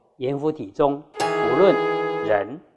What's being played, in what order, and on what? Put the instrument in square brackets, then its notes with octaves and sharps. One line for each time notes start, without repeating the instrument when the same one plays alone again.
[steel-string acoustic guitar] D#3 E3 G#5 [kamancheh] G#4